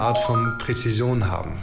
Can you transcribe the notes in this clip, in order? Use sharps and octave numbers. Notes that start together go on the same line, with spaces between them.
G#5
D#5
B5
D#6
F6